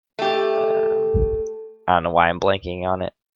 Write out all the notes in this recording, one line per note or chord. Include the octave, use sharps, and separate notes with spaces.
A3 G4